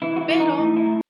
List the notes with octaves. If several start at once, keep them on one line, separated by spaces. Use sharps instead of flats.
E3 E4
F#4
E4
E3
D#4
A2 D#4
E4
A2